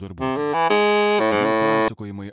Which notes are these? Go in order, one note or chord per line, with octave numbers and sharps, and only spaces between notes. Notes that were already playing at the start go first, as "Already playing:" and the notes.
C3
D3
E3
G#3
A2
G#2
A2